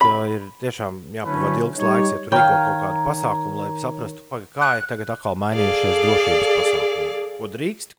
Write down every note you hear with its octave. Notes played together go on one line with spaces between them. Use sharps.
B5
D3 E3 F#3 A3 C#4 B4
G3 D#4 G4 C#5
D#3 A#4 C#5 F5 G5
F#6
G#4 A4 D5 F5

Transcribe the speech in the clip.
ka ir tiešām jāpavada ilgs laiks, ja tu rīko kaut kādu pasākumu, lai saprastu, paga, kā ir tagad atkal mainījušies drošības pasākumi. Ko drīkst,